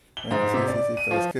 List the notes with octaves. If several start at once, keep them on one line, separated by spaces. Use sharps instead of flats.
G7
G#2
C3
D5
D#7
F3